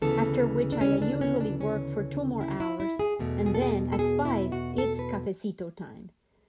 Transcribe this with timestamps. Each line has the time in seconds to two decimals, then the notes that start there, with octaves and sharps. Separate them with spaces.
0.02 D2 C#3 E3 B3 A4
0.72 D4
0.81 C#4
1.02 D4
1.21 C#4
1.40 D4
1.61 C#4
2.41 E4
2.60 E4
2.80 E4
2.99 G#4
3.19 E2 B2 A3
3.46 G#4
3.55 A4
3.62 G#4
3.93 A4
3.99 G#4
4.25 E4
4.52 F#4
4.78 A4
4.99 B4